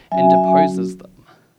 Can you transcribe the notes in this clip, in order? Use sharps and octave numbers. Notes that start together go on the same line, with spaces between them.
F#3 C#4 F#4 E5 G#5
E5 G#5